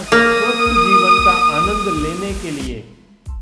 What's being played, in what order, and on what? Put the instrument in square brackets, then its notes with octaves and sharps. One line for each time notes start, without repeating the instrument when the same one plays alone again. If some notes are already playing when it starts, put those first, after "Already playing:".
[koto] A#3 [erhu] D#6